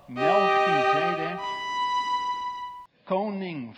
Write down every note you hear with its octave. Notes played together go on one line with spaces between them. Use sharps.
G4 D#5
B5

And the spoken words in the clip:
Melchizedek, koning